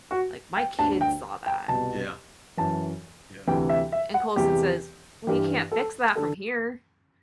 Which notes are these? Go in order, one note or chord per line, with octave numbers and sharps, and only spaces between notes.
F#4
G5
D2 D3 A5
G5
G5
C2 B2 A5
F#2 E3 A5
D2 C3 E3 G5
E5
E5
F#5
E2 C3 E3 G4
G2 E3 G4
A4
D3 A4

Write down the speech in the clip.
Like my kids saw that." yeah, yeah, And Coulson says, Well, you can't fix that from here.